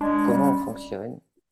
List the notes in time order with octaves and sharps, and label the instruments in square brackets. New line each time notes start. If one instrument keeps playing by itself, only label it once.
[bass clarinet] G#3 [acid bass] D4
[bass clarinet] G3 [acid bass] C#4